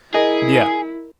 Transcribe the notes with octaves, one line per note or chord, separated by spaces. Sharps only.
E4 G#4 A#4 D#5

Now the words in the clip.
Yeah.